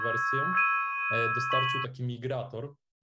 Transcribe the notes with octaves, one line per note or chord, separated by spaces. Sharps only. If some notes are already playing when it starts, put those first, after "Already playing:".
Already playing: C#6 E6 G#6
E6 G#6 D#7
C#6 G#6 B6 F#7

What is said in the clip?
wersją e, dostarczył taki migrator,